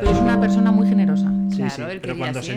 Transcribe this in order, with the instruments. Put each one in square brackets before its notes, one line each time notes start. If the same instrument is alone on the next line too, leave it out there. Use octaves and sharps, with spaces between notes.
[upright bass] G3 [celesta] E4 A4 D5 F5 C6